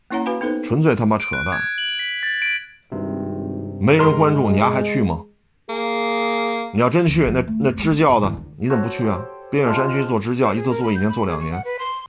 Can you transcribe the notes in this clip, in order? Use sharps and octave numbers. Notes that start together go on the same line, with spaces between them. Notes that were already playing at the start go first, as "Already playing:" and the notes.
A#3 C#4 E4 C#5 F#5 A#5
F#4 B4 F5 G#5 B5
B3 D#4 A4 B4 C5
D7
F#6
G#6
F#7
B6
A6
D7
G#1 G2 C3
G#3 A#4 C6
A#3 G#4
D2
F3
A3
F2
G#3
C4
A#2
E2
D3
F#4 A4 C5 C#5
G4 C5
G#3 D4 F4
C5
G#4
A#4
B5
G6
B5
G#4
C#6
F#5
B4
C6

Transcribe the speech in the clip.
纯粹他妈扯淡。没人关注，你丫还去吗？你要真去，那那支教的你怎么不去啊？边远山区做支教，一做做一年，做两年，